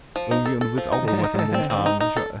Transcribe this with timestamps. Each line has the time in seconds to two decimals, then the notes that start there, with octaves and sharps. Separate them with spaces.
0.16 F3
0.31 D#4
0.46 A4
0.61 A4
0.78 F3
0.92 D#4
1.08 D#4
1.24 D#4
1.39 A4
1.54 C4
1.70 C4
1.86 D#4
2.00 D#4
2.16 A4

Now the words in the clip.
irgendwie und du willst auch irgendwas im Mund haben. Ich,